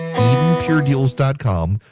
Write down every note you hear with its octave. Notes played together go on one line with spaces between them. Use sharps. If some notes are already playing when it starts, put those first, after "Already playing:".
Already playing: E3
B3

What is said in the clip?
EdenPureDeals.com.